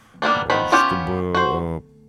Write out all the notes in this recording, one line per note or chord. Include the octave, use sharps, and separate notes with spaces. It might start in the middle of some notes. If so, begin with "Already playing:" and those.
G3 A#3 B3 D4
D#3 F3 B3 B5
B3 C#4 F4 G4 C#5
F#4 C5